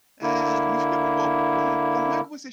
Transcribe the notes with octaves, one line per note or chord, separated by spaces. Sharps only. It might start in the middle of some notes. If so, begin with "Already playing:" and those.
D3 A#3 E4